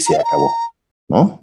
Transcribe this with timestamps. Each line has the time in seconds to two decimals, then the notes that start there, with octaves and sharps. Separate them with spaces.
0.07 A#5
0.13 F5
0.18 E5
0.24 A#5